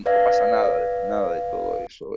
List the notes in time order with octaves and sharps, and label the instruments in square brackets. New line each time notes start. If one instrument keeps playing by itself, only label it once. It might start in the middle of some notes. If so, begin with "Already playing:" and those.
[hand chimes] B4 D5 E5 F5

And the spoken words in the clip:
pasa nada, nada de todo eso.